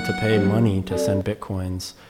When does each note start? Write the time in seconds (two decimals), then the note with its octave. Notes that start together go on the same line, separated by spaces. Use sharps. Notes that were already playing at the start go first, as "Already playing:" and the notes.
Already playing: F#3 A#3 D#4 F#5
0.31 F#3 A#3 D#4 G4 C5
0.90 C4 F#4 A4 D5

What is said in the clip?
to pay money to send bitcoins